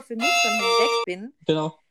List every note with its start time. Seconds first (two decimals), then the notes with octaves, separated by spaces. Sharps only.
0.21 F5 E6
0.61 A#4 D6